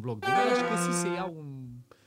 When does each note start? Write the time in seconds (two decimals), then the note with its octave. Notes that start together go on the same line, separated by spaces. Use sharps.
0.22 G4
0.34 B3
0.46 B3
0.58 F3